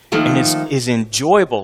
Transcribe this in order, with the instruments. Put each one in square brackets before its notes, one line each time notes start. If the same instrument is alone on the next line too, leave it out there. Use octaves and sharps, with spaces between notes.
[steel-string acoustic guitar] D#3 F3 A3 A#3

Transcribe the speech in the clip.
and is, is enjoyable.